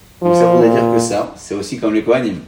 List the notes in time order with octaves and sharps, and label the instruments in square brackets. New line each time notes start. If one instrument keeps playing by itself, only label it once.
[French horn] F3
A#2